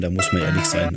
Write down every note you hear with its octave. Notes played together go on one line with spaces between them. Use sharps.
E5
D#3
E4
D3